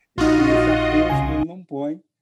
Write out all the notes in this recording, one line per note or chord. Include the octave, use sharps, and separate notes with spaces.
A#1 D#4 F4 F#4 D#5
C2 C#3 G#5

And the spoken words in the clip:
Esse, esse aposto ele não põe,